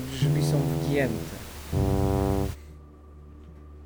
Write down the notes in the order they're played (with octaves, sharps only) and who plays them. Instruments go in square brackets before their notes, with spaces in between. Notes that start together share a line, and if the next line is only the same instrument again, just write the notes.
[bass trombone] E2 [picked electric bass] D3
[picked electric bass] F1 B1 [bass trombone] G2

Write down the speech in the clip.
drzwi są wgięte.